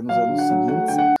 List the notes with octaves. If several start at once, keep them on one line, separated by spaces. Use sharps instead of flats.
F#3 F5
D3
F#5
F#3
A3 F#5
D3 G5
F#5